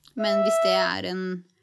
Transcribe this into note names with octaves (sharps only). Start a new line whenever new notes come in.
E5